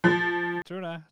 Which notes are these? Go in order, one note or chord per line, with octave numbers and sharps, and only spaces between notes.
F3